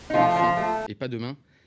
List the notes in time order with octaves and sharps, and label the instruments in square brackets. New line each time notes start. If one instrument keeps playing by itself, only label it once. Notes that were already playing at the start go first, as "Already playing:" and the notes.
[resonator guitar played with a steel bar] D#4
F3 A3 F4
F3
A3